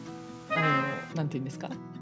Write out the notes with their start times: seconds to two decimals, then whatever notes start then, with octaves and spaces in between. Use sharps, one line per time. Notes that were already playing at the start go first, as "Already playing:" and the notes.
0.51 D#5
0.57 G#4
0.62 C4